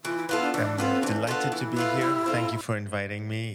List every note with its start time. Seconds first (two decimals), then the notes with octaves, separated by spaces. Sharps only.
0.04 E3 F4
0.17 E4
0.29 B3 E4 F4 A4
0.41 D4
0.54 E3 D4
0.78 B3 C4 F4 A4
1.03 E3 D4
1.27 B3 F4 A4
1.52 E3 E4
1.76 B3 F4 A4
2.01 G3
2.26 C4 F4 A4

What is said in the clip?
I'm delighted to be here. Thank you for inviting me.